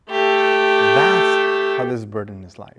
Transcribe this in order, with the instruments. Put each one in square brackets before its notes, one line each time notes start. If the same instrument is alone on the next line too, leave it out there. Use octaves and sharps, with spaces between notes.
[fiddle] A3 G4